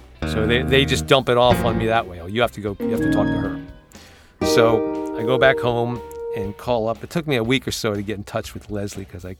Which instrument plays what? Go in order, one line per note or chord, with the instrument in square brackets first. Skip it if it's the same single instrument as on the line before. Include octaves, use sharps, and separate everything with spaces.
[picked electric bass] D#2
A1 F#2 A#2 F3
[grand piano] A#3 C4
[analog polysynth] A#1 D#4 G#6 [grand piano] D#3 C#4
[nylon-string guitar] D#4 G4 [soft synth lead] A#4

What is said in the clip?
So they, they just dump it off on me that way. Oh, you have to go, you have to talk to her. So I go back home and call up. It took me a week or so to get in touch with Leslie because I